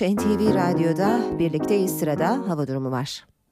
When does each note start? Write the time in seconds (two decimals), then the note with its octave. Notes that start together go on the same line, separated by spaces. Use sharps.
0.17 F2
0.46 C#3 F#3 B3 D#4
0.74 D#3
1.02 G#3 C4 D#4 F#4
1.31 D#3
1.59 G#3 C4 D#4 F#4
1.88 D#3
2.16 F#3 A#3